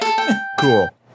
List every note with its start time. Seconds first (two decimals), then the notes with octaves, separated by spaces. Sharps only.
0.01 A4
0.18 G5
0.58 G5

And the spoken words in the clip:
it? Cool.